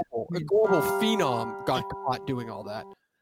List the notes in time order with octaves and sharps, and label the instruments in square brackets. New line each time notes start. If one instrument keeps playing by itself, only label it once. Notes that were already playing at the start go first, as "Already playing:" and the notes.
[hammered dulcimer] G3 F5 A#5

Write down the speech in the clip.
global, a global phenom got caught doing all that.